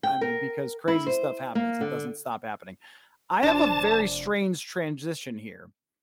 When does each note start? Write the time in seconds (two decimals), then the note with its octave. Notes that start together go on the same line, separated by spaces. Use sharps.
0.03 G5
0.21 A#4
0.88 E4
1.06 C5
1.55 A#3
1.81 D3
3.43 F1 D4 C5 A5